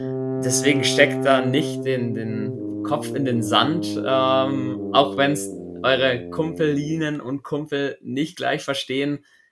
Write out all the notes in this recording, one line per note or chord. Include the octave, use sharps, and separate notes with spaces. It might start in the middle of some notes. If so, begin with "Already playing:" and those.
Already playing: C3
C3
C3
G#2
A#2
G#2
G#2
G2
F2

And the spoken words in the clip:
Deswegen steckt da nicht den, den Kopf in den Sand, ähm, auch wenn es eure Kumpelinen und Kumpel nicht gleich verstehen.